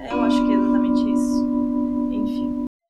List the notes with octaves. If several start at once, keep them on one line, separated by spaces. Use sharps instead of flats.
B3 C4 D4 F4 D5 B5